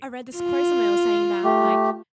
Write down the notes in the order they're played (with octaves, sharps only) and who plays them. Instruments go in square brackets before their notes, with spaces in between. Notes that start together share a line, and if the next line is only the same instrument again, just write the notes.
[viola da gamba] F4
[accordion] A3 G4